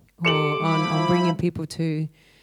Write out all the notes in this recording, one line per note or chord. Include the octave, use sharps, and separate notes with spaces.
G4 A4 C6 D6 C#7 E7 F#7
F3 G3 E4 B5